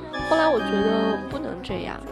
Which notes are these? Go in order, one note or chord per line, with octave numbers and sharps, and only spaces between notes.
C4 D5 G#5 G#6 A6
G3 C#4 D#5 G#5 G6
C4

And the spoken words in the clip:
后来我觉得不能这样。